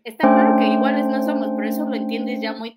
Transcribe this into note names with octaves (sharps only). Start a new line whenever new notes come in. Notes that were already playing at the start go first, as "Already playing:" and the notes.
A3 C#4 D4 C5 G5